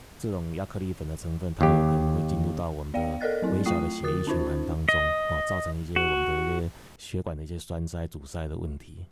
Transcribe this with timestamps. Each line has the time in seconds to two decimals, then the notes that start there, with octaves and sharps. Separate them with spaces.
1.61 D#2 G4
2.94 B3 D5 F5 G5
3.21 A4 A#4 D5 D#5 F#6 A6
3.42 F#3 C4 E4
3.66 A3 F4 G5 D#6 C7
4.03 D3 F#4 A#4 D#6 A6
4.27 C#4 D#4 F4 C5
4.89 D#5
5.96 F#4